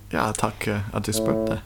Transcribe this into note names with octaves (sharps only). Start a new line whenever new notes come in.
A2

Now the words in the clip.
Ja, takk eh, at du spurte.